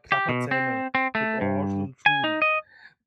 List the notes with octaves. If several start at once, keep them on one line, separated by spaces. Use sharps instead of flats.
G4
B2
C4
C4
A3
G2
G#5
D#4
D#5